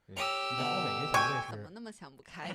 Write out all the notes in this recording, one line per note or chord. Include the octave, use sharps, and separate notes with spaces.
C#4 G4 A#5 E6
B2 D3
G5 G#5 C#6